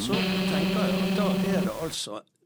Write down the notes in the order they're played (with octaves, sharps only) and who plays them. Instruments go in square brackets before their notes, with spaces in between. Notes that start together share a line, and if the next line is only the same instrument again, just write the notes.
[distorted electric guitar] F#3 G3